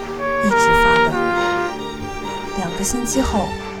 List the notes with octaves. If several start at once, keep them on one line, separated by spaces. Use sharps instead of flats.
C#5
A#4
F4